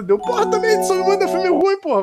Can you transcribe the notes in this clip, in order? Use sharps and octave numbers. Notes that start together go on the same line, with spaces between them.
F#5
F#3 B3 F#4 A5
F#5
C#5
E5
C#5
E5
F#5